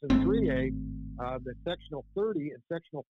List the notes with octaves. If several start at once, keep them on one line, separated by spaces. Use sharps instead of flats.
G#1 A2 C4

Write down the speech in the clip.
in 3A, uh, the sectional 30 and sectional